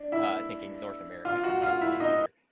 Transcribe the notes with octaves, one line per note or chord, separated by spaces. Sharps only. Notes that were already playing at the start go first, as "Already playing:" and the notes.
Already playing: D4
E4 E5
F4 F5
F#4 F#5
F#5
F4 F5
E4 E5
D#4 D#5